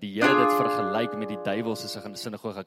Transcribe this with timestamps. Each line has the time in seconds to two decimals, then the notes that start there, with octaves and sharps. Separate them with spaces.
0.21 D4 F4 F#4 G#4